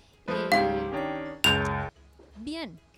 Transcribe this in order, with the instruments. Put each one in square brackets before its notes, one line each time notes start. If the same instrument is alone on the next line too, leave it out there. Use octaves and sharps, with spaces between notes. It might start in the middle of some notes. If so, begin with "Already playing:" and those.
[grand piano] F3 A3 B4
[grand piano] C#2 G#2 [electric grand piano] G4 [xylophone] F5
[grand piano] D#3 C#4 D4
[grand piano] F#1 G6 [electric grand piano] C#2 [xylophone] F7